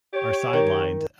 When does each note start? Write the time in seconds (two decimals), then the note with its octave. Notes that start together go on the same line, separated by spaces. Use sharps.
0.14 G4 C#5
0.53 D#3